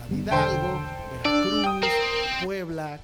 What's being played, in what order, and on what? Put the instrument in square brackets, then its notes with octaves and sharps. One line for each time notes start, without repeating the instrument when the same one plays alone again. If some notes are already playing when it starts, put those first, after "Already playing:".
[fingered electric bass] G1 G3 B3
[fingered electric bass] E1 [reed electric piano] D3 [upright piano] A4 C5 G5
[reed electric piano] D4 E6 [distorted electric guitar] D5
[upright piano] G5 D#6
[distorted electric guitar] C4 [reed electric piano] A#4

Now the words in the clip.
la de Hidalgo, Veracruz, Puebla,